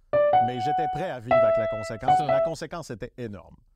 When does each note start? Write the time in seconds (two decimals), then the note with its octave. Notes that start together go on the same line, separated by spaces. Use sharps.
0.13 D5
0.33 F#5
1.31 E5
2.08 F#5
2.29 E5